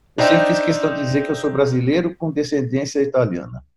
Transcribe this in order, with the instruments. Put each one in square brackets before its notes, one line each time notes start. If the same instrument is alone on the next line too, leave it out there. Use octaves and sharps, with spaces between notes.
[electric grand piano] D4 D#4 C5 E5 G5